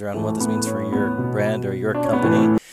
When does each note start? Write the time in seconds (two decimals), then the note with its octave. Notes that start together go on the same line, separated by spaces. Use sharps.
0.14 A2 E3 A3
0.40 B3
0.66 C#4
0.92 B3
1.18 B2
1.94 D4
2.04 C#4
2.13 B3
2.22 A2 E3 A3